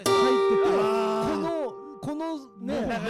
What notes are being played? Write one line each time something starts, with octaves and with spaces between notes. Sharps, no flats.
G4 A#4